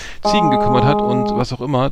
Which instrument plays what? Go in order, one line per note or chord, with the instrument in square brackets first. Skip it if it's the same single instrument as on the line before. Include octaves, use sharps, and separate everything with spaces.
[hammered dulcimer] G#3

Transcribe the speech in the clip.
Ziegen gekümmert hat und was auch immer.